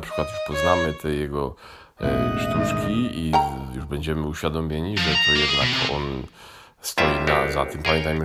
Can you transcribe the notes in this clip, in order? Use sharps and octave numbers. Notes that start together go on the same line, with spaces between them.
D#5
C#5
E1 A1 E2 D#5 E5 F#5
G#2 D#3
A4 G5 A#5
F3
A#5
A#3
G#4
B2
C3
C#2 C3 G3 E4 F4 E5
G1 C2 D4 F#4 G4
G#4 A#4 C#5 G5